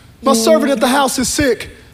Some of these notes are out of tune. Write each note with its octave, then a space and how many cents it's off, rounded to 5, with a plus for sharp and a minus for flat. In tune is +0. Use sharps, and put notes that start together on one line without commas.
A3 +40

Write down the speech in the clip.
my servant at the house is sick.